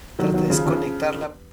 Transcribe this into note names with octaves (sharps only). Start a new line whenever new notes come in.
D#3 F#3
D#3 F#3
C#3 F3
C#3 F3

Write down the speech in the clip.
trata de desconectarla,